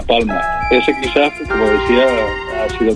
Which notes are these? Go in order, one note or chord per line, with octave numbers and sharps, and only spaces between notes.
E5 G#5 D#7
D7
F4 D7
G4 A#5 C6 F6
F#4